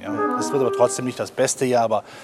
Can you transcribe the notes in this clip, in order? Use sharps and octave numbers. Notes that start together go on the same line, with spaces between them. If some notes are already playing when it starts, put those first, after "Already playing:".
D4
G#4
B3
D#4
G4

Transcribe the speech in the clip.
Ja. Es wird aber trotzdem nicht das beste Jahr, aber